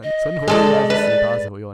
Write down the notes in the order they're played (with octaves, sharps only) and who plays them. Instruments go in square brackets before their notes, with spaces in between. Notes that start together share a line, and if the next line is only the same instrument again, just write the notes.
[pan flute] D#5
[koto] G#3 A4 D5
[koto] B4 [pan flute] D5